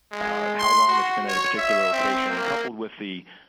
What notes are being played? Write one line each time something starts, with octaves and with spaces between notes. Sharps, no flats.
G#3
C6
F#4
C#5
E5
C4
A#3